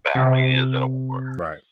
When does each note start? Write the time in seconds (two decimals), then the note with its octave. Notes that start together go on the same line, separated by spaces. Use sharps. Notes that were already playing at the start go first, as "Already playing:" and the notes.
0.15 C3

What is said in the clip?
battle. He is in a war. Right.